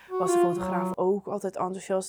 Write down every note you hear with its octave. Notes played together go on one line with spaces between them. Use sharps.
F#4
F4
F#3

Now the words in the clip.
was de fotograaf ook altijd enthousiast.